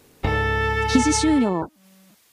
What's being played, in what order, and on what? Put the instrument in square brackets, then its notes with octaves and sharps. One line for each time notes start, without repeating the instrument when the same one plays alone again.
[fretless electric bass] C#2 G#2 [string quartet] A4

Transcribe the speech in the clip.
記事終了。